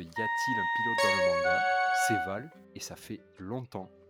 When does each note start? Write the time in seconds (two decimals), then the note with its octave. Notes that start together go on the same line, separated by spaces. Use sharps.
0.17 A#5
0.98 C#5 C#7
1.45 F#5